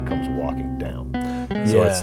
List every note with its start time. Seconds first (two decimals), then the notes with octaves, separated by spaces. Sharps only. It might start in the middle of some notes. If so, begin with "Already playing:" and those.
Already playing: C2 B2
0.11 C4
1.14 B3
1.51 G3
1.55 B2 G#3